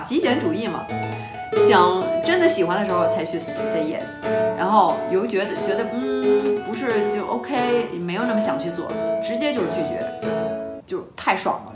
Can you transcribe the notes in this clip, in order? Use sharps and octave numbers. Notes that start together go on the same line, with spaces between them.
A2 G#3 B3 D5
E5
G#5
A2 G#3 B3 F#5
A5
G#5
F#5
A4
A2 G#3 B3 G#4
F#4
E4
A2 G#3 B3 E4
A2 F#3 A3
F#4
E4
D4
A2 F#3 A3 C#4
D4
A2 F#3 A3
A2 F#3 A3
D4
D2 D3 G#3 B3 E4
F#4
G#4
D2 D3 G#3 B3 G#4
G#4
F#4
F#4
D2 D3 G#3 B3 F#4
D2 D3 G#3 B3
F#2 E3 A3 E4
C#4
D4
F#2 E3 A3 E4
F#2 E3 A3 C#4
B3
B3
F#2 E3 A3 C#4